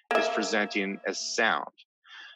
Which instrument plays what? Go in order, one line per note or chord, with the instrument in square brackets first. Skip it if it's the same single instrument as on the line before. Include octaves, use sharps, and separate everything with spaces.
[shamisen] A#3 E5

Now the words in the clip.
is presenting as sound.